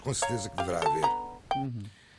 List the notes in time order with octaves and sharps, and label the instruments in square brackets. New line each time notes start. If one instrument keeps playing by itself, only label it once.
[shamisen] C#5 F5 A#5
G4 F5
A4 A5
D3 B3 A#5
G5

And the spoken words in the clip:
Com certeza que deverá haver. Uhum.